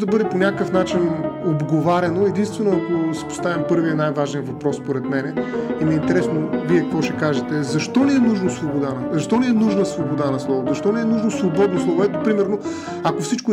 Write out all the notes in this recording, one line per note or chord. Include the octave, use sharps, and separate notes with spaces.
F#3 G#4
F#4
C#3
E4
F1
F4
D#2 E4
D#4
F#3
D#4
C#3
D#4
A3
E3
B1
A2
A3
E3
A3 E4
F#3
D2
C#3 F4
D4
A3
C#4
F#3
C4
A3
E3
D2
C3 B3
A3
C4
E3
G#3 B3
A#3
D#3
B3
F2
C#4
C3 C4
A#3
G#3
A#3
D#3
B3
A3 C4
F#3
B3
A1
A2 B3
A3
A#3
F#3
B1 B3
G3 B3
B1 B3
B2 C#4
B1
D4
G3
D2
F3
D4
D2
C3
D2
F3
G1 D#4
E3
G1
G2 C#4
G1 C#4
E3 C4
F3 B3
D#4
D3 D4
G1
F#2 E4
F3 F4
D3 G#4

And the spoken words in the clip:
да бъде по някакъв начин обговаряно, единствено ако си поставим първия най-важен въпрос, според мен, и ми е интересно вие какво ще кажете. Защо ни е нужно свобода на, защо ни е нужна свобода на слово? Защо ни е нужно свободно слово? Ето, примерно, ако всичко